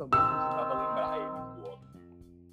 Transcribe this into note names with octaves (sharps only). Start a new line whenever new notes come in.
D#3 C4 E6